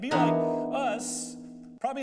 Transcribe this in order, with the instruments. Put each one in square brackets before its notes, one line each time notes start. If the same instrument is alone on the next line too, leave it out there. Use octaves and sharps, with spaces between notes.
[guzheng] E3 B3 D4 D#4 G#4 A#4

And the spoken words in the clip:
be like us, probably